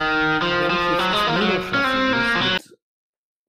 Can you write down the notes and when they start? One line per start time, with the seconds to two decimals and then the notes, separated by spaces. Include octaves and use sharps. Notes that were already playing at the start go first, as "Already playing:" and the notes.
Already playing: D#3
0.42 F3
0.70 F3
0.99 F#3
1.13 G#3
1.27 A#3
1.36 F3
1.42 F#3
1.74 C#4
1.84 C4
2.13 A#3
2.35 F3
2.41 F#3